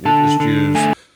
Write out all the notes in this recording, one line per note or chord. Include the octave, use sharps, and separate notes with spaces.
D3 A5
D3
A3 G#5